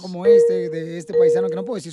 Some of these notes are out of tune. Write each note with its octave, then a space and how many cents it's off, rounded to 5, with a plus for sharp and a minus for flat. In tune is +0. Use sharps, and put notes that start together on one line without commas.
A#4 +10
A#4 +30